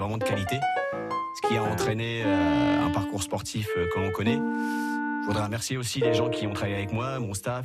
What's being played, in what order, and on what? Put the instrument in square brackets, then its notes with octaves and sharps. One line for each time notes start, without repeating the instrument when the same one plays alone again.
[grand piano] C4
D5
F5
F#5
C#5
A1
C6
G#4
F2
G4
[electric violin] D4
[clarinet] A4
[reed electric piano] A#3 [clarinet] D4
[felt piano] D#4 F4 A4 A#4